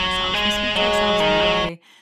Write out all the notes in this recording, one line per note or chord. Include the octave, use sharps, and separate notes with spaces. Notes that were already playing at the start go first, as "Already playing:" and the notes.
Already playing: F#3
G#3
F#3 G#3
D#3
F#3